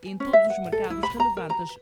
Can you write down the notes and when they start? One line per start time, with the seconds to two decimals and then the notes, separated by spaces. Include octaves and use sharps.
0.20 C#4
0.33 E5
0.50 F#5
0.72 A4
0.90 E4
1.03 B5
1.20 A#5
1.37 A#4
1.50 A#5